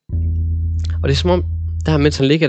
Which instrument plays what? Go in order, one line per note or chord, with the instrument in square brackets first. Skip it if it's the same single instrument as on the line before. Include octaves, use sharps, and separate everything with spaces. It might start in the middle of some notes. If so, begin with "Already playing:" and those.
[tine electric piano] G1 E2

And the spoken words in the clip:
Og det er som om, der mens han ligger